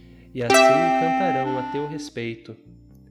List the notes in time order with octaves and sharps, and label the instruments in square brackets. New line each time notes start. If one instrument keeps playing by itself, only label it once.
[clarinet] C4 [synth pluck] G4 E5
[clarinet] D4